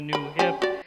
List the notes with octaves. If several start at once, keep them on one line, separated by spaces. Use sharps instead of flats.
A#4 B5
C#4 G4 G#5
F#4 D5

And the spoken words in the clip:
new hip.